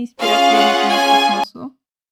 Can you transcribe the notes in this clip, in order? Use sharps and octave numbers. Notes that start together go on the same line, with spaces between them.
C#4 F4 G#4 F5
F#5
G#5